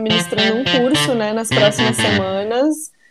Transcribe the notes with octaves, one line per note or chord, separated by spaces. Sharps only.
F3
G3
F3
D3
C3
D3
B2
A2
G2